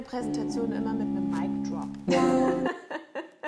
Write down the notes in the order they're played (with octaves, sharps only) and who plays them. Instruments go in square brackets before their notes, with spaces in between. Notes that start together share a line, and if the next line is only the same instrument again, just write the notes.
[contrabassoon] D2
C#2
[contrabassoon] G1 [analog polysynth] F3 C4